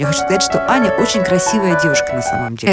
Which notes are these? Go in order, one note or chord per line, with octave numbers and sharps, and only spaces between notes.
C#4 D5
F#5
C#4
F#5
C#4 E5
D5
A4
C#5
B4 E5
C#5
F#4
C#5
E4 A5
B4 D5
D5 F#5
E5
F#5
G5